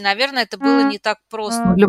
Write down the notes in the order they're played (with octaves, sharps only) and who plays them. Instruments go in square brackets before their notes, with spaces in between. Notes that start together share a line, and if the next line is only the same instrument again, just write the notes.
[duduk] C#4
A#3